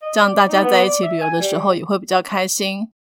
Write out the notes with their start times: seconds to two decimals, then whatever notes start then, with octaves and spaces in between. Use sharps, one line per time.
0.02 D#5
0.20 D5
0.49 D#4
0.62 B3
0.84 D5
1.03 E5
1.21 G#5
1.40 G3
1.61 G3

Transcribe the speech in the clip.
这样大家在一起旅游的时候也会比较开心。